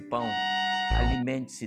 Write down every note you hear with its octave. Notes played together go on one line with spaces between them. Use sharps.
F#5 A#5
A1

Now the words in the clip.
pão, alimente-se